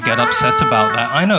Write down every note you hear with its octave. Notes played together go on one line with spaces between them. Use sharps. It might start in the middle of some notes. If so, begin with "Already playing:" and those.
E4
F#4
A4
B4
A4
A4
F#4
F#4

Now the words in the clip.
get upset about that. I know